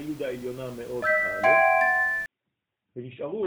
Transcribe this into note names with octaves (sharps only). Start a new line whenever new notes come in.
D#5 E6 G6 B6
E5 F#5 G5 C6 G#6 D7
A6